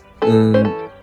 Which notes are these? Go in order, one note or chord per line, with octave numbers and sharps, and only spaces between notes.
E3 A4
C#4 C5
A4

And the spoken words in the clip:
嗯，